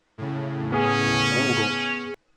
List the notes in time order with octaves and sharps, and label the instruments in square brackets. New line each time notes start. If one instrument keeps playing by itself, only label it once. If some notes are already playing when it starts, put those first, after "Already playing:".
[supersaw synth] A2 C#3
[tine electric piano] B3 G#4 [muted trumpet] C#4